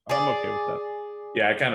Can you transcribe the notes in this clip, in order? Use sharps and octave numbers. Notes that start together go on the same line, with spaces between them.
G#4 D5